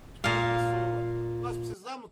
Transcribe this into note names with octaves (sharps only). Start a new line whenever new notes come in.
A#2 F5